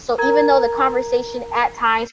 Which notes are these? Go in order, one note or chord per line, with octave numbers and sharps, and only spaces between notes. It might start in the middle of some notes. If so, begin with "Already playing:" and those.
A#4 A#5 G#6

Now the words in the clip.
so even though the conversation at times